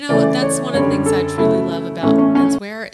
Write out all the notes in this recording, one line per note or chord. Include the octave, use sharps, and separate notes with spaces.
C#3 E3 A3 D5
C#5
F#2 D3 G3 C#5
A4
C#3 F#3 A3 E4
A2 E3 A3 C#4
C#4
C#4